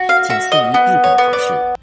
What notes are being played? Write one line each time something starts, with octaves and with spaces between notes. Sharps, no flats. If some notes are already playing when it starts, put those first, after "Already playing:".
Already playing: F#4
F5
F#4 E5
D#5
B3
C#5
B3
D5